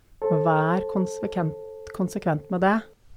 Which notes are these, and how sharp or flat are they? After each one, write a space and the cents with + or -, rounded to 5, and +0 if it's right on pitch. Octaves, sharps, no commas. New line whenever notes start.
A4 +0 C5 +35 A5 +0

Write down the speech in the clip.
Vær konsekvent, konsekvent med det